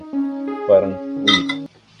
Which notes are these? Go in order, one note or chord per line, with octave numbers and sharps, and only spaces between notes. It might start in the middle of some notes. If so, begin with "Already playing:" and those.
Already playing: D#4
C#4
G#4
C#4
D#3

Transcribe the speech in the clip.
eh. Parang, uy,